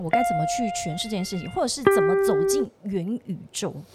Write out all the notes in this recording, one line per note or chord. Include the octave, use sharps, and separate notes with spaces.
F5
G4